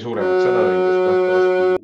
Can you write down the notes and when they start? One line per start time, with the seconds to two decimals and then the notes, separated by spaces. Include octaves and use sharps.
0.16 F#3